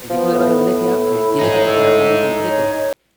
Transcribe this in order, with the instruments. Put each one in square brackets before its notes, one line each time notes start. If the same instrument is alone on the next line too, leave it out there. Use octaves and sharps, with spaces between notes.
[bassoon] F3 [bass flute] B3
[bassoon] A2
[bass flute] E4
[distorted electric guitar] D#4 G#4 [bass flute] C#5
[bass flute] A4
C#5